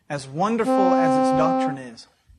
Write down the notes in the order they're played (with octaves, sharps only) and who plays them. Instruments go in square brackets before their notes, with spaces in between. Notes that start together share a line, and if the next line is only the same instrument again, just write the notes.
[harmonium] C4